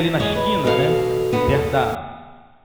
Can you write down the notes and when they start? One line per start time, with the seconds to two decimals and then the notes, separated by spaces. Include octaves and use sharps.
0.20 G#3 C#5
0.35 B4
0.65 B2 A4 B4 F5
1.33 D3 B3 F#4
1.50 A4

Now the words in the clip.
ali na esquina, né? Perto da,